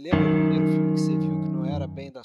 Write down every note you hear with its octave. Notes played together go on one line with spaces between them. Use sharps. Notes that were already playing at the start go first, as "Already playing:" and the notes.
F#2 D#3